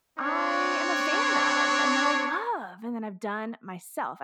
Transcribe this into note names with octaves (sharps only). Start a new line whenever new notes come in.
C4 D4 C#5